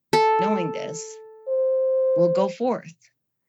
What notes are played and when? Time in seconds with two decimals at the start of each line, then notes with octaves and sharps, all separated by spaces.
0.13 A4
1.48 C5